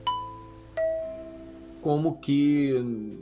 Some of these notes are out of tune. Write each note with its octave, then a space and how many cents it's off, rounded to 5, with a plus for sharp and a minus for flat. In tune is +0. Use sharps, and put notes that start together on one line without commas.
B5 +15
E5 -35